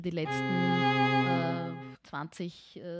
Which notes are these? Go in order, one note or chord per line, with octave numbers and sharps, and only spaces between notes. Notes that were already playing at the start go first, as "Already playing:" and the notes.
C3 G#4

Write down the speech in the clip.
die letzten äh, 20,